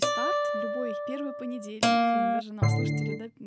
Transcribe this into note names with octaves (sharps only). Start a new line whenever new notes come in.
D5
A#3
A2 D3 C7